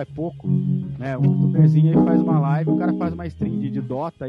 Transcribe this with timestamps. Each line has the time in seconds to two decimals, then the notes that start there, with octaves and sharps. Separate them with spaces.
0.08 C#2
0.45 C#3 F#3
0.82 C#2
1.19 C#3
1.24 F#3
1.56 D#3
1.93 F#3 B3 D#4 G#4
2.31 D#3
2.67 F#3 B3 D#4 G#4
3.04 E2
3.41 B2 G#3